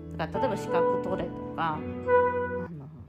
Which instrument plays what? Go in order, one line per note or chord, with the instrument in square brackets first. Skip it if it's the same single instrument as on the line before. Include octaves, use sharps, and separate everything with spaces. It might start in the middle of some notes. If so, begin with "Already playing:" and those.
Already playing: [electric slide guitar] E2 E3 D4
[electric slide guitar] B2 A3 D4 [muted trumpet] A4
[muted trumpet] B4
[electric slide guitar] F#2 F#3 B3
[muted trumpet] B4